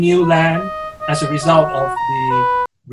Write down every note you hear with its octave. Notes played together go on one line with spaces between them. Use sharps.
B4
D#5
D#5
F#4
A#5
B4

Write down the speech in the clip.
new land as a result of the